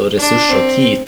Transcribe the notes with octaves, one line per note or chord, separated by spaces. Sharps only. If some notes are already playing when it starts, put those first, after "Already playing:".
D4
C4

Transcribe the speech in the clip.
og ressurser og tid